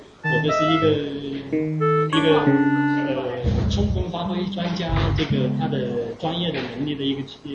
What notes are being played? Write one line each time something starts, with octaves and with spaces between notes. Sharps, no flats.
D#3 A5
D#5 E5
F5
G#2
D#3
A4
D4 C#5 D6
C#3
D1 B1 F#2 G#3
G3
G1 D#2 C#3
C#3 G#3 B3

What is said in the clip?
我这是一个一个呃充分发挥专家这个他的专业的能力的一个